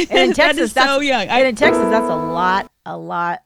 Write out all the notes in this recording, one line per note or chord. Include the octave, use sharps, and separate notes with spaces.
B3 E4 A4 A#4 C5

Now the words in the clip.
And in Texas, that so young. I, and in Texas, that's a lot, a lot.